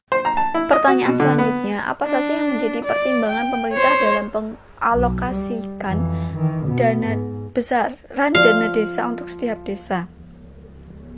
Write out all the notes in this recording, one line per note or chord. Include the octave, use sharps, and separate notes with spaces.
C5
A#5
A5
E4
D#5
F#4
B2
D3
B3
D4
D5
G5
C5 C#5
B1
G3
F2 E3
D#3 E3
B2 B3
G#2
F3 F5